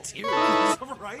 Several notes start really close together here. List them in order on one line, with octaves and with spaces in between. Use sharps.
C#5 B4 A4 D#4 E4